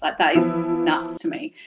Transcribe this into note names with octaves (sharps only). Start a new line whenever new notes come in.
E3 F3 B3 E4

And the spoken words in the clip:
Like that is nuts to me.